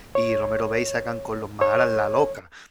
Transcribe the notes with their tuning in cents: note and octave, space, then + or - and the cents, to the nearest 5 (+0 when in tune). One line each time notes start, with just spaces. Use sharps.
C#5 -10
C#5 -25